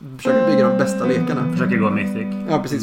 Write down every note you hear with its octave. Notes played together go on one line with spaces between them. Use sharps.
A#3 C4
G#3
G3
F3 B3
E3
C#3
D3
E3
F#3
G3
G3